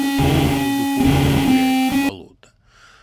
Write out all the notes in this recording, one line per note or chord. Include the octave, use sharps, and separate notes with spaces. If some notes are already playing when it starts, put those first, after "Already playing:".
Already playing: C#4
F1 D#2 C#3
C4
F1 D#2 C#3 C#4
C4
C#4